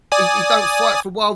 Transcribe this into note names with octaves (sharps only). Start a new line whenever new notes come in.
D5 G#5 D#6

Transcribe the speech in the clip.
he, he don't fight for a while.